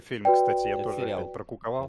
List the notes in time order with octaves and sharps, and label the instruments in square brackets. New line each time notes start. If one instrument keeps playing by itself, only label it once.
[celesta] F#4 B4 D5 G5